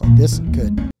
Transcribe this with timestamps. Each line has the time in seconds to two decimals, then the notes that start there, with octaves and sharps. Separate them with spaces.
0.03 A#2
0.17 E2
0.32 E3
0.47 D#2
0.60 G#3
0.77 C#4